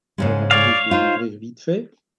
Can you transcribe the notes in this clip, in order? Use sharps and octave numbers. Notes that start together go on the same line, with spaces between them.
G#2 C#3 G#3
C#5 D5 F5
D#4 F4 C5